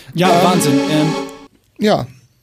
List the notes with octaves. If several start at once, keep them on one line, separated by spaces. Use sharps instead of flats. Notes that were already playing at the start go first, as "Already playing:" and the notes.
G3 C#4 A4 G#5 C#6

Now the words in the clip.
Ja, Ähm, Wahnsinn. Ähm, Ja.